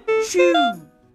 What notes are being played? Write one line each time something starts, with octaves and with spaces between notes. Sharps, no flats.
A4
C5
F5